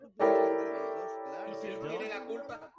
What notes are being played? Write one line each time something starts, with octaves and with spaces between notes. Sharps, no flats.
E4 G4 A4 A#4 C#5 D5